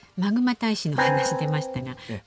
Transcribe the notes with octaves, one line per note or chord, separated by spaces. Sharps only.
C4 B4 G#5 A#5